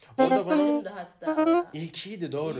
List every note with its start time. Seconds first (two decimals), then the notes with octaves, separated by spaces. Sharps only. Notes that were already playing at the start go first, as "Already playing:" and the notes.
0.19 C4
0.31 C4
0.50 D#4
0.55 D4
1.27 D#4
1.37 D#4
1.45 E4
1.54 F4